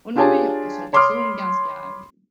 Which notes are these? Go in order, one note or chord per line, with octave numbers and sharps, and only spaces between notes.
D4 F4 G4 G#4 C#5 A5
C#5 B5 C6 D6 D#6 F6